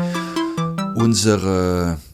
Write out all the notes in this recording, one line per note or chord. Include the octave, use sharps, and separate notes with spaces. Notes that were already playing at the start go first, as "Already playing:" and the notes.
Already playing: F3
E4 D6
E4 C6
E3 D6
G3 E6
F4 D6